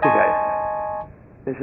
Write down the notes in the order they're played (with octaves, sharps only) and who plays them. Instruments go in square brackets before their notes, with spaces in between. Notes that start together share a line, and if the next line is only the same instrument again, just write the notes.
[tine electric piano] D#5 G#5 A5 C6 C#6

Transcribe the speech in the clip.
كفاية. ليس